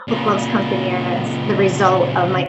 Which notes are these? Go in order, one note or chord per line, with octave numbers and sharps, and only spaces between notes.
A#2 C#3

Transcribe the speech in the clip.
Hope Loves Company as the result of my